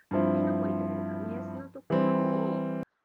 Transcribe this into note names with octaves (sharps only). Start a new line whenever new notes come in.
G2 F3 C4 E4
E3 G3 C4